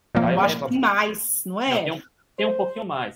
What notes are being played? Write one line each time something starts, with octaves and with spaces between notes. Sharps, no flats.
A#2 F3 A#3
C5